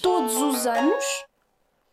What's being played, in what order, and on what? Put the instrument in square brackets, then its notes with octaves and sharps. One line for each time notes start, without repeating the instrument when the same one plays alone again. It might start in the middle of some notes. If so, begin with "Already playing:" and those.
[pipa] A3 [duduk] A4
[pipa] C4
B2
[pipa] F#3 G#5 A#5 [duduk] C#5